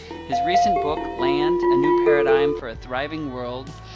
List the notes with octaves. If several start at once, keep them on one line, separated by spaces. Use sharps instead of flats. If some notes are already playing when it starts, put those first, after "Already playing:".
E4
F5
F5
G4
E4
F4
F4
F4
F4
A4
A4